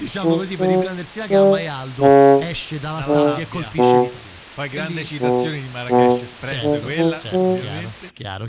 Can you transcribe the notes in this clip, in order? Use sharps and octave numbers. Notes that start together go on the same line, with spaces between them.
E3
F#3
G3
C#3
D3
B2
B2
B2
D3
E3
F#3